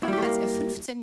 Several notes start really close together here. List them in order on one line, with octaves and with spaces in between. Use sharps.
E4 G3 G4 A3 A#3